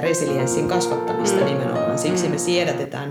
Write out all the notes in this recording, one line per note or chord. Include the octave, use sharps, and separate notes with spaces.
F3 C5
A#2
A#4
F3
A#2 A#4
A4
F3
A4
A#2
A#4
F3 C#5
A#2
D#5
F3
A#2
F3
A#2